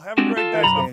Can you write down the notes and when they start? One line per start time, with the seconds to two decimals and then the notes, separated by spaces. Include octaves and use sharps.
0.18 G3 G#3 C4 D4 F#4
0.37 F4 A4
0.64 B1 F#2 A#5 B5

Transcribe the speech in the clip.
Have a great day, Thanks, my Danny.